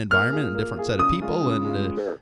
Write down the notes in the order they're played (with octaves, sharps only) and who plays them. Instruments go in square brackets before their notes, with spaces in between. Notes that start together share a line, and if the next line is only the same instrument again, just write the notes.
[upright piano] A#3 [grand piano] F6
[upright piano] F4 G#4
A#3
F4 G#4
[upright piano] C#3 [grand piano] D#6
[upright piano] G#3 C#4 F4
C#3
G#3 C#4 F4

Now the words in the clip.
environment and different set of people and a, Sure.